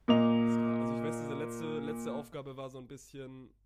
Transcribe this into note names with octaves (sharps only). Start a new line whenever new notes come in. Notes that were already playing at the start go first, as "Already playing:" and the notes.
A#2 A#3 D#5 F7